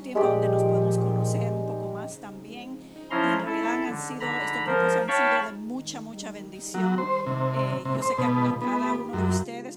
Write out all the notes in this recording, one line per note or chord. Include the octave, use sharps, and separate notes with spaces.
A#2 F3 G#3 G4 D5
F3 C#4 E4 A#5 C6
E4 A4
D3
D3 A#5 B5
F3 A#4 C5
C#5 F5 G5 A5 B5 C#6
F#3
C5
C3
C3
C5
B2
B3
F#2